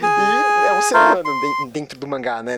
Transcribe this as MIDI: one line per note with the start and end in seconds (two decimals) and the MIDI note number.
0.03 0.89 68
0.03 0.89 80
0.94 1.13 57
0.94 1.13 65
0.94 1.13 70
0.94 1.13 72
1.25 1.63 84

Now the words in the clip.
E é um ser humano de- dentro do mangá, né?